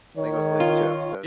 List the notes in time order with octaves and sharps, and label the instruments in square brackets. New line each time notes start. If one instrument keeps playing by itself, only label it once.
[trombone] D#3 [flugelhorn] C#5
[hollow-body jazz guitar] F4